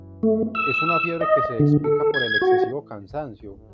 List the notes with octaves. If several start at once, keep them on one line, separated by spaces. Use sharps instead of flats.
A3
E6
D#5
D3
A4
G#6
F#4